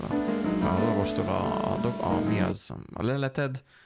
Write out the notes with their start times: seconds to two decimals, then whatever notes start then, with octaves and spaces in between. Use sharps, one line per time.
0.11 A3 B3 D4
0.28 G#3 A#3
0.44 F#3 G#3 D#4
0.61 G3 A3
0.77 A3 B3 D4
1.43 G3 A3
1.77 G3 A3
2.10 G#3 A#3 D#4
2.27 F#3 G#3